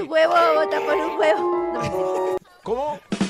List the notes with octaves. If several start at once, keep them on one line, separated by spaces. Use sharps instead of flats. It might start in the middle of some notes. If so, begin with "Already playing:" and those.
D5
A#4
G4
A5
C6
G#4
F4
E4
D5
F#3
A#5